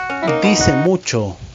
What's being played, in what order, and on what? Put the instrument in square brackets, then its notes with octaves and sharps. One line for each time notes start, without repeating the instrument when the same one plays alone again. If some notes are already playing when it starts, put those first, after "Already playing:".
Already playing: [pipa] F#4
C#4
[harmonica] E4
[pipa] A#3 [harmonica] D#4
[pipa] B2
F#4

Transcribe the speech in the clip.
dice mucho